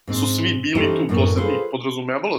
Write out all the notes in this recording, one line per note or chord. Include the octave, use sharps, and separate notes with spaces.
G#2 C4 D#4
E3 C#4 D#4 G4 A4 C5
F#2 A2 D3 A3 B3
F4 G#4 A4 B4 C5